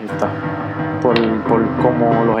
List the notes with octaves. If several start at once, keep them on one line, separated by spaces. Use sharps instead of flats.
G2 D#3
A1
G2 D#3
A1
G2 D#3
A1
G2 D#3
F1
E2 C3 D#3
F1
E2 C3 D#3
F1
C3 D#3